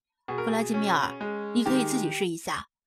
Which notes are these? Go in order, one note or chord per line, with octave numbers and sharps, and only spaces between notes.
B2 G#4
A#4
G#4
C#4
G#3
D#3 G4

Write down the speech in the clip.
：“弗拉基米尔，你可以自己试一下，